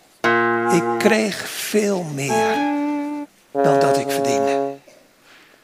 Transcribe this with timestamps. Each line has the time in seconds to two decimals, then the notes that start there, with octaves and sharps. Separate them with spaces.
0.24 A#2
2.29 A3 G#5
2.58 D4
3.55 C#3
4.05 C#3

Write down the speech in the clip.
Ik kreeg veel meer dan dat ik verdiende.